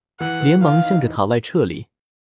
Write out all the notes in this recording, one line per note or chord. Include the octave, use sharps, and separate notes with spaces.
E3 F#5
E3
E3 F5
D#4